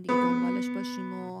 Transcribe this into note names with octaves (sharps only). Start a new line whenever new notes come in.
B3